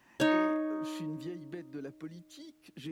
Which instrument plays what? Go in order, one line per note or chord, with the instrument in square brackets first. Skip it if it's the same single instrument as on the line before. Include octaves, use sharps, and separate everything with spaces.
[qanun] D#4 C#5